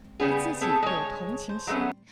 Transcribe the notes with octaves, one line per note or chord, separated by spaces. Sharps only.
C#3 G3 B3 G#4
B3 C4 G#4 A4
G#3 C#5
C5
F#3 G#3 A3 B3 C#4